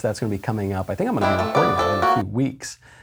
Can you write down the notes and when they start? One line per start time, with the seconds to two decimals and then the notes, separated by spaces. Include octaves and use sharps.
1.21 G#3 C4 D4 E4
1.39 A3 A4
1.55 B3 D5
1.78 F3 C4 A4 D5
2.02 A#3 F#4